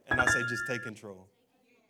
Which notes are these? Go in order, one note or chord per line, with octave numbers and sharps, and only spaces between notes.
G#6
F6
A6